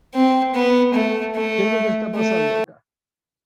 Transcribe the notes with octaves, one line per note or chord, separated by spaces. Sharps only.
C4
B3
A3
A3
A3